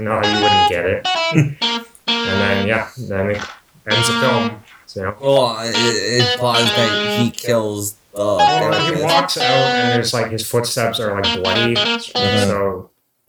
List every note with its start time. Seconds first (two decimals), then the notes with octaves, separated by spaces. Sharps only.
0.24 G#4
0.34 F#4
0.43 G#4
1.05 F#4
1.16 E4
1.62 A#3
2.08 A#3
3.91 A#3
5.74 A#3
6.20 B3
6.54 A#3
6.66 G#3
8.40 G#4
8.49 F#4
8.73 F#4
8.80 E4
9.10 C#4
9.40 B3
11.24 A#3
11.45 A#3
11.55 G#3
11.76 G#3
11.85 A#3
12.16 B3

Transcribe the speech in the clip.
no, you wouldn't get it. and then yeah, then it ends the film. So, Well, it, it implies that he kills the well, he walks out and there's like his footsteps are like bloody, Mhm. so